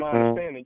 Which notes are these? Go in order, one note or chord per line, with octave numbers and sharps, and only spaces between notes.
A#2